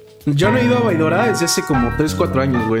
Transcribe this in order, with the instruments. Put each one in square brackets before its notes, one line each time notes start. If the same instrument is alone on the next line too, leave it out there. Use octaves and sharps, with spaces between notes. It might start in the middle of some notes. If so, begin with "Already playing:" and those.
[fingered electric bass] A2 C3 [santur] A#4 B4 A#5
[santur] F#4 A#5
[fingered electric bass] D1 [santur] G5 A#5 E6
[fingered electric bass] F#2
[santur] D5 A5 D#6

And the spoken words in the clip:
yo no he ido a Vaidora desde hace como 3, 4 años, güey.